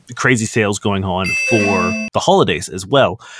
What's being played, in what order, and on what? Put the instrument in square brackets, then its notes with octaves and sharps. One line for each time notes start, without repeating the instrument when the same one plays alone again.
[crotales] C7 E7
[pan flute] C5
A3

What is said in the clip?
crazy sales going on for the holidays as well.